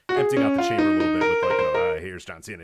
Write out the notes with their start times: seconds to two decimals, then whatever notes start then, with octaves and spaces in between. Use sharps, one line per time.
0.09 F#4
0.16 G#4
0.37 C#4
0.58 F4
0.78 D#4
1.00 D#4
1.21 A#4
1.43 C5
1.50 A#4
1.59 C5
1.74 A#4